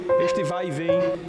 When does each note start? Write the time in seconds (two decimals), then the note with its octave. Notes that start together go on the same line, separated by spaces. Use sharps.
0.09 C5
0.88 C#5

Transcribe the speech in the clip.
este vai e vem,